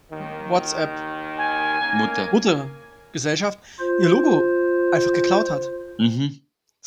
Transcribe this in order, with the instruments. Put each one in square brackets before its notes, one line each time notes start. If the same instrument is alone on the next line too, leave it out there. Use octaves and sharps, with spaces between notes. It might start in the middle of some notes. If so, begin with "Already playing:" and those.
[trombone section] D#2 D#3
[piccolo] G#5
[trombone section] A#3 C#4 A#4
[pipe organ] F4 C5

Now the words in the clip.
WhatsApp, Mutter. Muttergesellschaft, ihr Logo einfach geklaut hat. Mhm.